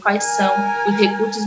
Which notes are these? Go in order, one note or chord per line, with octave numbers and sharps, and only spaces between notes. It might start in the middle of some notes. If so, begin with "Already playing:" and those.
A#4 G#5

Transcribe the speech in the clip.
quais são os recursos